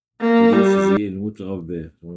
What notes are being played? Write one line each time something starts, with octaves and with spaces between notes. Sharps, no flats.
A#3
G3